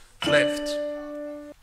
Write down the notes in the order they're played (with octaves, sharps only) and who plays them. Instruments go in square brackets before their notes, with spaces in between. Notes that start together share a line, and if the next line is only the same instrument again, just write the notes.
[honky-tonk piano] D4 F#7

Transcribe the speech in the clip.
schläft.